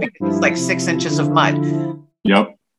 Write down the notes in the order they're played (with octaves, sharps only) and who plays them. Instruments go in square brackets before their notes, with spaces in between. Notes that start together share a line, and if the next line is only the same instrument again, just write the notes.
[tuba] G2 [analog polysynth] F3 E4
[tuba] C3
D3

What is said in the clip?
because it's like six inches of mud. Yep.